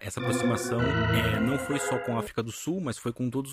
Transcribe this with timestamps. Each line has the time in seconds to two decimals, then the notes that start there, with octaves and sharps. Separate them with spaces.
0.20 B2 B3 C4 F4 D6 A6
0.56 F#4
0.79 E2 A2 A#4 E5 B5 F#6
1.32 C4 F5
1.70 G#4 B4 F5
2.10 G#3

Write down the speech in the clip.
Essa aproximação é, não foi só com a África do Sul, mas foi com todos